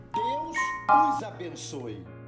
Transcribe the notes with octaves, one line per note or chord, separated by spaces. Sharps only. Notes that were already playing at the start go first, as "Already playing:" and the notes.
A#5
C6 A#6 C#7
D#5 G5 G#5 C6 D6 F6